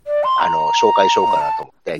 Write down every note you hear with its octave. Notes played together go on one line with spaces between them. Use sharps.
D5
C6
A#5
A5